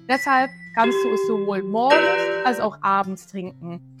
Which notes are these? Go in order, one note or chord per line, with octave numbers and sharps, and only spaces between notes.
B6
G4
F4 G4 B4 D5 G6 A#6